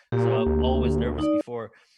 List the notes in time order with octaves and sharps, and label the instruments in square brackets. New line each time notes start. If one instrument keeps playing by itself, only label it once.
[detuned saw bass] A#2 [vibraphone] A#3 G4
[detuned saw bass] D2
[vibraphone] D#4 D5